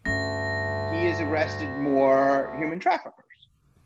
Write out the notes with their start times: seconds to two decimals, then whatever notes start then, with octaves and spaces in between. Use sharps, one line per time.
0.05 D2 G2 A3 C#4 A#6